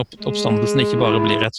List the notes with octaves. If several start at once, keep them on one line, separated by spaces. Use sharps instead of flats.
G#3
E4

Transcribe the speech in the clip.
at oppstandelsen ikke bare blir et